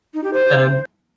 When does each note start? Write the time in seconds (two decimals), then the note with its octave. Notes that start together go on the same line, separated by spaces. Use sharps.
0.14 D#4
0.24 G4
0.33 C5